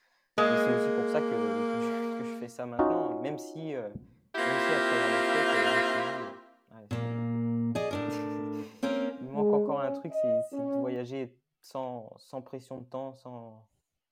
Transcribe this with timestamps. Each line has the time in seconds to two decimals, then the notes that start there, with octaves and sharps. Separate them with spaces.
0.38 G#3 A#3
2.79 C#4 D#4 F4 F#4
4.36 A#3 C4 E4 F4 G4
6.91 A#2 A#3
7.75 G#4 D5 D#5
7.91 A2 D4 A#4
8.83 A#3 C4 C#4 A#4
9.35 G#3
9.68 C#4
10.11 D#5
10.53 C#4